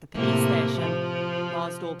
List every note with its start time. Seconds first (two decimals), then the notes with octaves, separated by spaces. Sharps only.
0.14 A2 C3 A#3
0.77 F3